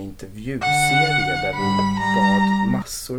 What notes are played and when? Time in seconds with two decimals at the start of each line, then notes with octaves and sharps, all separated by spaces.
0.62 D3 F#5
1.54 G#2 G3 B5
1.99 G3 A#5